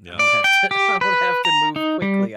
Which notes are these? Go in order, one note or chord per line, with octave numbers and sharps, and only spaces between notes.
D5
G5
G4
B4
A#5
D#4
G3